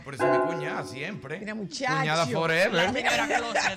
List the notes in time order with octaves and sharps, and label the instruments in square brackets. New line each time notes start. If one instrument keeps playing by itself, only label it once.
[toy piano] C#4 D4 F#4 B4 C5 E5
[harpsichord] D4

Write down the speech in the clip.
por eso es mi cuñada siempre. Mira, muchacho. Cuñada La forever. Ey,